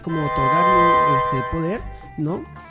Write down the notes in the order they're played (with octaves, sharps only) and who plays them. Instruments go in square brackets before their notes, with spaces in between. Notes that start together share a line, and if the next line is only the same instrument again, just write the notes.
[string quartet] B4 D#5 G5 C6 G6 A6